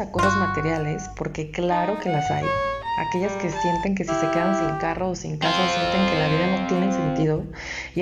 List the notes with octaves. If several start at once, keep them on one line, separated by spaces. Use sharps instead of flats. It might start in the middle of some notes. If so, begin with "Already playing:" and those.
F4 F#4
D#4
F#5
C#5
A#5
G3
A5
E4 G4
C4 F4